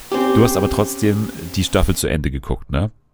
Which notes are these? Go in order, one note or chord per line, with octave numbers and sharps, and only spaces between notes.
C4 C#4 G4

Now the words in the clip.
Du hast aber trotzdem die Staffel zu Ende geguckt, ne?